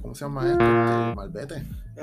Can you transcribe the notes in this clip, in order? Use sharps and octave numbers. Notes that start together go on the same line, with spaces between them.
F4
A#2